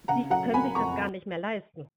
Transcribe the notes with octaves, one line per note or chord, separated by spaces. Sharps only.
C#3 F#5 A#5
F#3 F#5 A#5
A#3 G#5 B5
F2 A#5 C#6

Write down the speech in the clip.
die können sich das gar nicht mehr leisten.